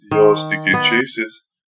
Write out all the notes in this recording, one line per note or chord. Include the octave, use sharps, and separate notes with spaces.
D#3
B3